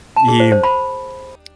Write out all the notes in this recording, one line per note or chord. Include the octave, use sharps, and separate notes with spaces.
A5
G#4
C5
C5
B5